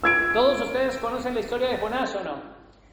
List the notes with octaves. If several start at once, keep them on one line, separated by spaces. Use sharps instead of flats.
E6 G#6 D7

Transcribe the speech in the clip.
Todos ustedes conocen la historia de Jonás o no.